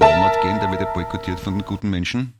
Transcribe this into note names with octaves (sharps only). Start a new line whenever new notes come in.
A#4 E5 A5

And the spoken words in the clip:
Walmart gehen, der wird ja boykottiert von den guten Menschen.